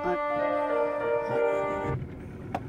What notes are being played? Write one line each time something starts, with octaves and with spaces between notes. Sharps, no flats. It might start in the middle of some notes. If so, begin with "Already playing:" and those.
Already playing: D4
F5
C5 D#5
A#4 D5
D4 A#4 D5
G4 A#4